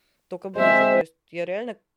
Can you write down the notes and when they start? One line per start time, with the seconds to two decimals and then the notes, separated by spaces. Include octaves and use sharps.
0.55 G#3 C4 C5 E5